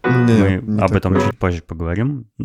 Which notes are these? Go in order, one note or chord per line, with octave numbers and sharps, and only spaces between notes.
F3 B3 F#4 B4
C#3 F#3 B3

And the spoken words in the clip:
Не, Мы не об этом такой. чуть позже поговорим.